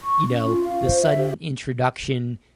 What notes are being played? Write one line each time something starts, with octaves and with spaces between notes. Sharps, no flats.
C#6
C#4
F4
F5
C5
E5
G4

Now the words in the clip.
You know, the sudden introduction